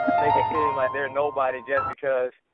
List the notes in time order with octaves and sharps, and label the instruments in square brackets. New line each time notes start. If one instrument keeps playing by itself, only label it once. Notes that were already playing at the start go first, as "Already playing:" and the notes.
Already playing: [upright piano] D#5 F5
A5
A#5
C6
E6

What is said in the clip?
make it seem like they're nobody just because